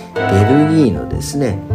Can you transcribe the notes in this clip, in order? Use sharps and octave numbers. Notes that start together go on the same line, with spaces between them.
G#2 E4 A#4 F#5